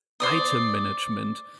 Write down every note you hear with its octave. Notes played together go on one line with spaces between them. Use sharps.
C5 D5 D#6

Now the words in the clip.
Item-Management.